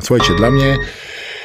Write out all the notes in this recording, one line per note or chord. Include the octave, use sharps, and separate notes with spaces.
F1 C#3 D6 A#6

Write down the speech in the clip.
Słuchajcie, dla mnie